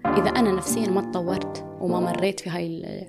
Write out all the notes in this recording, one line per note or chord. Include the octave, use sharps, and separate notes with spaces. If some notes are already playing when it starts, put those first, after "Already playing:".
D#2 D3 G3 D4 F4
A#2 G3 D4
G2 D#3 G3 D4
A#2 A3 C4 D#4
F4